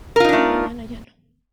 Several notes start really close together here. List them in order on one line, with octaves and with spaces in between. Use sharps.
A#4 F4 D#4 D4 A3